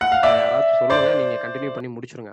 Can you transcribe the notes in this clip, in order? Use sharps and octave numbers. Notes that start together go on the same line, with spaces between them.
F#5
F5
D5 E5
C5 D5